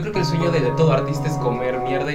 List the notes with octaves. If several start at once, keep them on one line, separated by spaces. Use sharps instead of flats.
C#3 D#4
G#4 C#5 F5
D#4
G#4 C#5 F5
B3
F#4 B4
B3
F#4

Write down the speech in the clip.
creo que el sueño de todo artista es comer mierda